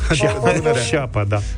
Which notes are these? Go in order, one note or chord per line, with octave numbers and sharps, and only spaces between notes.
G#3
A#3
A#3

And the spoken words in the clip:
Și, adică și apa, da.